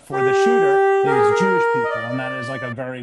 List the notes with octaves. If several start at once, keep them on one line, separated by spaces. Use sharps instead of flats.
G4
A#4
G#4
A#4
D#5
D5
D5